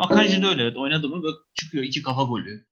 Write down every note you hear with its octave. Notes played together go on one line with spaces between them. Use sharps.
G3 G#3 C#4 E4